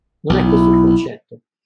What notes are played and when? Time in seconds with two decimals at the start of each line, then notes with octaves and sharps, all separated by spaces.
0.30 B1
0.44 E4